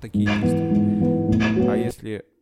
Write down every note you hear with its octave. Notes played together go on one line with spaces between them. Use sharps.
G#2
E3 B3
G#2
E3 B3
A2
F#3 B3